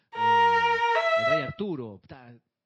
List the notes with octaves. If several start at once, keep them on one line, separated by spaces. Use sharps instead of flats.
A#4
E5